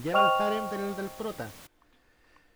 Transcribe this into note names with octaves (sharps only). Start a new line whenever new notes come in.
C5 D#5 G5 C#6 F6 F7